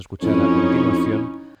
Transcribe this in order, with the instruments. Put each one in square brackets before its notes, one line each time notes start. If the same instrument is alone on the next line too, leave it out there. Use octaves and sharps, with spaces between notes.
[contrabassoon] F2 [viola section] C#4 D#4 C#5 [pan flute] E4